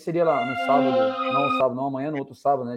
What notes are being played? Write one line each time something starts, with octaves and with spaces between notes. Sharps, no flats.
F5
C4
D#6